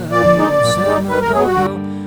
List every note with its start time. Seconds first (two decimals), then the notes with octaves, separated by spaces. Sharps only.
0.12 A#2 D5
0.36 G#3 D#4
0.60 A#2
0.84 G#3 D#4
1.09 D#3 B4
1.21 A#4
1.33 F#3 B3 G#4
1.45 F#4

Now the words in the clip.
里面什么都有，